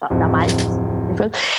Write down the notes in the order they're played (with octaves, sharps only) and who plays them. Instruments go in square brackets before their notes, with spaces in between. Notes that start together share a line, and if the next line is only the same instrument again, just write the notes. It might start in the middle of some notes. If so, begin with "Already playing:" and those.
[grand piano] D1 F2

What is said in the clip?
damals, äh,